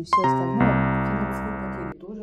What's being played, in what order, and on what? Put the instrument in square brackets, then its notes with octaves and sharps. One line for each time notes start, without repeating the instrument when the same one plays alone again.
[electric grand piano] C6
C3 A#5
C2